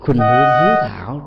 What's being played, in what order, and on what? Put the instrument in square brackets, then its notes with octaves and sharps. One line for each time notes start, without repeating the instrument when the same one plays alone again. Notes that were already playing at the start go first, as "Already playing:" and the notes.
[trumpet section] D#5 F#5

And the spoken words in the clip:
khuynh hướng hiếu thảo